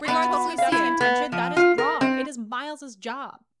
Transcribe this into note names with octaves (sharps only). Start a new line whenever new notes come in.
B3
F5
E4
B3
F3
F4
A#4
C4